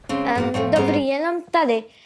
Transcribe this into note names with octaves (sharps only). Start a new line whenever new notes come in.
C#3 G#3 C4
G#2 A#3 F#4
A2 F3 F#3 A3
G#2 G3 B3 C5 A#5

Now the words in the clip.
Um, dobrý, jenom tady.